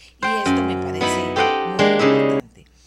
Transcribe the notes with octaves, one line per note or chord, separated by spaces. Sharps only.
C5 G5
F#2
B3 D#4 E4 B5
G4 A4 C5 D#5 F#5 G5
G#3 A#3 D4 G4
C#3 D#4 E4 E5